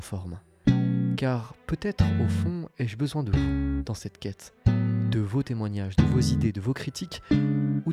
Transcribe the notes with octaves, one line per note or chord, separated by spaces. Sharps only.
B2 F#3 A3 C#4
F#2 E3 A3
C#2 C#3 G#3 C#4
A2 F#3 B3
E2 D3 G#3 B3
C#3 G#3 D4